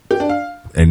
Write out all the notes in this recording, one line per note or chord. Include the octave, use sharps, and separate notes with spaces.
G4
D4
F5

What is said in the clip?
en